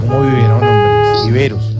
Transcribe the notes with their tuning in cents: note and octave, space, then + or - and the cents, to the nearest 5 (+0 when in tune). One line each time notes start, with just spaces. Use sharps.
G#4 -25
G#4 -5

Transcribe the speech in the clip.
¿Cómo vivieron, hombre? Sí. Viveros.